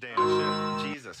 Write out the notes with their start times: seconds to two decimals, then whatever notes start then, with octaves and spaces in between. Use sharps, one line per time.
0.17 G#2 D#3 F#4 C6 E6